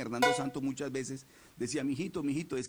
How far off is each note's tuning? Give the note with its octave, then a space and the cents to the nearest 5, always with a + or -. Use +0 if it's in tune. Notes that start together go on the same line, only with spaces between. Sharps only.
B4 +0 F#5 -30